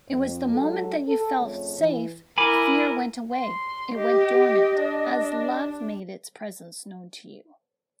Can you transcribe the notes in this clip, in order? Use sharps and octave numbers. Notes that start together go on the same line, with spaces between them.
F2
F#3 G#3 A4
A4
F2 C#3 A3 C#5
E3
E4 A#4 G#5 B5 D6
C6
G4 D#5
D4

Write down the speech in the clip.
It was the moment that you felt safe, fear went away. It went dormant as love made its presence known to you.